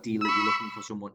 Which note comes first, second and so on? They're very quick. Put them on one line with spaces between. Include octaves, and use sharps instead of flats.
E6 B5 C#6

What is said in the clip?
deal that you're looking for someone